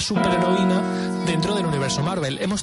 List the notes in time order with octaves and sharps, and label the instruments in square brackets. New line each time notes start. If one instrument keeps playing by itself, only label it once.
[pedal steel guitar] F#3 A#3 E4 A#4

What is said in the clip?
superheroína dentro del universo Marvel. Hemos